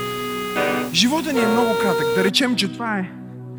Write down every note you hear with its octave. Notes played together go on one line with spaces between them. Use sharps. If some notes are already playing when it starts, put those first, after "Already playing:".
Already playing: G#4
D3 G3 B3 D#4
A#2 F#3 A#3 A#4